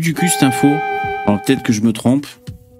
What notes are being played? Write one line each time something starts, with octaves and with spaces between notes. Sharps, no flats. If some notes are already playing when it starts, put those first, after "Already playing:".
G#4 G5